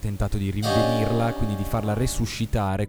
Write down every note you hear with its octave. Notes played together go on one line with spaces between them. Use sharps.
C#4 D4 G4 D#5 F5 F#5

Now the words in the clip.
tentato di rinvenirla, quindi di farla resuscitare